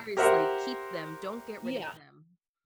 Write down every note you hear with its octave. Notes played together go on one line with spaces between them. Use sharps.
G4 A#4 C5 E5 F#5